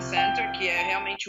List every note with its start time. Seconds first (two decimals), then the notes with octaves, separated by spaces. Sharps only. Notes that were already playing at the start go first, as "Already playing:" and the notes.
Already playing: C2 C3 F3
0.17 G5
0.76 A5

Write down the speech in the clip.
Center, que é realmente